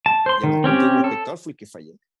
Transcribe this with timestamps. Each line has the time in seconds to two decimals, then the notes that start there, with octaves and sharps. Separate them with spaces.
0.06 A5
0.26 C5 C6
0.44 D#3
0.64 C4 C#4 G4
1.04 A4